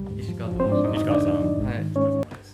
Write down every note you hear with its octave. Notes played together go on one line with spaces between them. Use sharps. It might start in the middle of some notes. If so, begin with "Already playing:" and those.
Already playing: G3
G#2
F3
F3
C4 C5
G#2
D4 D5
F2 D#4 D#5
D#4 D#5
D3
D4 D5
F2
F3
G#2
D#3
G#2 C#4 C#5